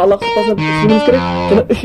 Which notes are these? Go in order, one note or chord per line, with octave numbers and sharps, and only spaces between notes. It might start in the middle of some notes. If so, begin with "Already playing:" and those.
A#4
D#3
D4
F2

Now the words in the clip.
аллах сақтасын деп сүйінуіміз керек. Және үш